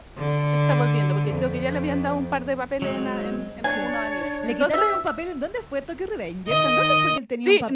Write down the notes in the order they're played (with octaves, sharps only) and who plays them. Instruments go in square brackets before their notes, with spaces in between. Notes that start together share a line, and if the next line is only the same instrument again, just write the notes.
[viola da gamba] D3
F2
[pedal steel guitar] F#3 G#3 C4
[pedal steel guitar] D4 [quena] C#5 [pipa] G#5
[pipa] E5
[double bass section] D#3 [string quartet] D#5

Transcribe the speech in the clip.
está volviendo, porque creo que ya le habían dado un par de papeles en, en, en Sí. algunos animes. Le Entonces- quitaron un papel. ¿En dónde fue Tokyo Revengers? ¿En dónde fue que él tenía Sí, un papel?